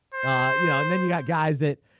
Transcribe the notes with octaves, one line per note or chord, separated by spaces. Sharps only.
C5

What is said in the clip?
Uh, you know, and then you got guys that